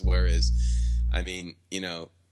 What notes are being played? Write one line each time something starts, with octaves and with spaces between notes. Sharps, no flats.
A#1